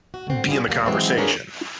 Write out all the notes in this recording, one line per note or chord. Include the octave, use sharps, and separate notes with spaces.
F#4
D3 C4
G3 E4 F4 G#4
D2 G3 A#3
D#3 E3 F#3 G#3 B3 C4
D4 F4 G#4 A#4 B4 C#5